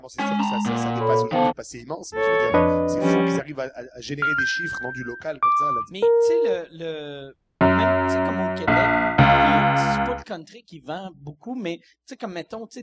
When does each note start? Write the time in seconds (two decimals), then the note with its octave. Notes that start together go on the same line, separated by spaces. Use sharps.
0.19 G#3 C#4
0.40 A5 A#5
0.66 A#2 F#5
0.99 A4 C#5 B5
1.32 D#3 B3 A4 C5 F5
2.15 A4 C#5
2.54 F2 D4 B4 D#5
2.97 F3 G3 C#4
4.22 F6
4.38 G6
5.43 D6
6.02 A#4
7.61 F#2
8.68 A#1
9.18 C#2